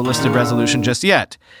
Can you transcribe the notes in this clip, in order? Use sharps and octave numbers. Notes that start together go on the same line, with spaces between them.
A#2
D#3
C#3
C#4
D3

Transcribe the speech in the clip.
listed resolution just yet.